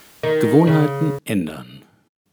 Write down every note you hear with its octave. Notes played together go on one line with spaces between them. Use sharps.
D#3
C#3